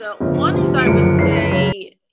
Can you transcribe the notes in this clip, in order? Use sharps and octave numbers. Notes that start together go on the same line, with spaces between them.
G1 F2 C#3 F3
D2 C3 F3
D7
F#1 F#2 D3 F3 A#3 C#7
C#2 C#3 E3 C7
B6
C#3 F#3 B6